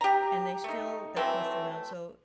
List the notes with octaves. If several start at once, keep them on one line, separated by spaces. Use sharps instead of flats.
G4 A#5
A3 D#4
E3 F#3 A3 C4